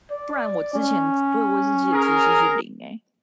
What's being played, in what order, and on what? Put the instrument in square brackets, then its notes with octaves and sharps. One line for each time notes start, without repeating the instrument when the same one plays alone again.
[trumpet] D5
C#4
[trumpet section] G#4 A#4